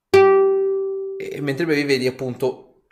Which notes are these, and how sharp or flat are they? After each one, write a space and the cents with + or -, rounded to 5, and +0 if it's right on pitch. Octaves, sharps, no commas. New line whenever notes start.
G4 -15